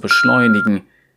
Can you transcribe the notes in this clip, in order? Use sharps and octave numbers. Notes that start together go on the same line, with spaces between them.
F6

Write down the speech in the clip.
beschleunigen.